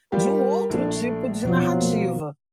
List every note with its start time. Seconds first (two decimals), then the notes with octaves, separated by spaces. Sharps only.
0.12 G3 F4 G4 A#4
0.70 A#1 A3 D4
1.45 B2 F3 F#3 F4
1.81 A#3